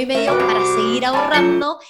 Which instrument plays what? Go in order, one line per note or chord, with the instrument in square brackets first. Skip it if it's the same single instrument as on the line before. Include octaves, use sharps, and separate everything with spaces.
[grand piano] A3 [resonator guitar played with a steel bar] A#4 E5
[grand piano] F1 [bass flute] F#4 [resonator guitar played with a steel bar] B4 G5 [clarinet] D6
[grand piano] C2 C4 [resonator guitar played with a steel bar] G3
[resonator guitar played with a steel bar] G3 D5 [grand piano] G#5 B5 [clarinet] A5
[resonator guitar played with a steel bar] F2 C3 A3 [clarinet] F#3 [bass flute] F4 [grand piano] G6 C#7 G7